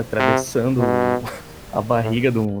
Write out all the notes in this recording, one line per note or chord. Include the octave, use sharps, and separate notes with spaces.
C3
B2
A2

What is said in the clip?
atravessando a barriga de um,